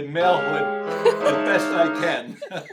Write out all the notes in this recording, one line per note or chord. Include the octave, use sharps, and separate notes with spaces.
G#3 C#4 G4 F5
E3 C5
A#3 D#4 E4 C#5 A5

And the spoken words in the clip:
malehood as best I can.